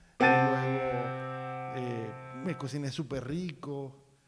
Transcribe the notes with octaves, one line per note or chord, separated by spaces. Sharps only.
C3 C4 F#5 A5 A6 D#7